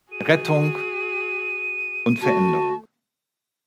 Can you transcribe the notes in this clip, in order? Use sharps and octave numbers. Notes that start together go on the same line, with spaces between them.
F#4 G#4 D#7
A3 F#4 A5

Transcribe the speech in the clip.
Rettung und Veränderung.